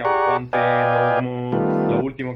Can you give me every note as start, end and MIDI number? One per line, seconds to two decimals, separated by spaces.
0.05 0.37 67
0.05 0.37 68
0.05 0.37 74
0.05 0.37 78
0.05 0.37 82
0.05 0.37 85
0.53 1.20 71
0.53 1.20 74
0.53 1.20 75
0.53 1.20 77
0.53 1.20 79
0.53 1.20 80
1.52 2.01 51
1.52 2.01 55
1.52 2.01 57
1.52 2.01 59
1.52 2.01 65